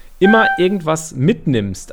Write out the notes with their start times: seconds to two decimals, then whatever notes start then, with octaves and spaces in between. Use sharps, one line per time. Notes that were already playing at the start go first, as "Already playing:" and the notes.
0.25 G5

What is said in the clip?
immer irgendwas mitnimmst.